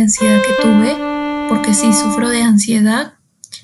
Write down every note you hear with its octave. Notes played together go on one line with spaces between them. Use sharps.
C5
D4
D4
D4